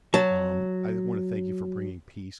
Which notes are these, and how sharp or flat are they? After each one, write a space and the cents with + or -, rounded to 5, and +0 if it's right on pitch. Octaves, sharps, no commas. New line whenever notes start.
F#3 +0 A5 +0